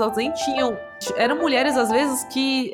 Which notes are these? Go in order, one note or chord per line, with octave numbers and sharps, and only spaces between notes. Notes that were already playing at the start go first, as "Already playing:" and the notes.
Already playing: A5
G5
E5
G5
D5
B4
B4
D5
E5
A5
G5
A5
B5
A5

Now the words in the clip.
elas nem tinham. Eram mulheres, às vezes, que